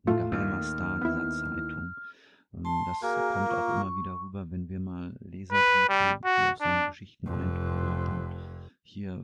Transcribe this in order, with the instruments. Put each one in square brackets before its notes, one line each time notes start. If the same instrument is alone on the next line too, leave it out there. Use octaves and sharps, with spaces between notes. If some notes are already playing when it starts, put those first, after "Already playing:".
[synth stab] A2 A3 [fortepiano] F4
[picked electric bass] D#2 [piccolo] F6
[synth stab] B3 E4
[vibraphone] A5 [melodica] C6
[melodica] A#3 A#4 [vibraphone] F#4 G#4 G#5
[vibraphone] F4 C#6
C#6
[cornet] B4
G3
F#4
D4
[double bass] F1 F2